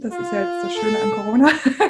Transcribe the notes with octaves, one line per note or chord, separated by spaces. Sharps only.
F4
A4